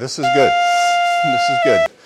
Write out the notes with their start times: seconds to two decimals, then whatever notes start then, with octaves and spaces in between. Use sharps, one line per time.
0.23 F5
1.62 E5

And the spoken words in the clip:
This is good. This is good.